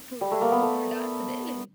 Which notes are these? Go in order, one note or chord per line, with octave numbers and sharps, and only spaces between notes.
G3
A3
A#3
B3
A3